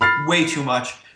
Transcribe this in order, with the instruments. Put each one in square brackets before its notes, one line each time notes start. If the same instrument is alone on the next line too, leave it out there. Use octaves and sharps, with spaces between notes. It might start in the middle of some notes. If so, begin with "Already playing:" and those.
[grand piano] B5 F6 A6 C7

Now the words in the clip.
way too much